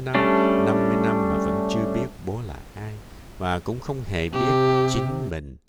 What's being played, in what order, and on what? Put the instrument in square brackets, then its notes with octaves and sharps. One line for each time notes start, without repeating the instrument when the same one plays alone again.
[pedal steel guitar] G3 A3 C#4 D4
[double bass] C3 [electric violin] G4